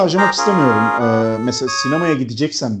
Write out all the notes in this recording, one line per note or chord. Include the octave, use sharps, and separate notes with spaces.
G#4 A#4 C5 G5 A#5 D6
C#4 F4 G#4 A#4
B3 D4 F#5
A4
C#5 D#6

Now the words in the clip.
harcamak istemiyorum. Ee, mesela sinemaya gideceksen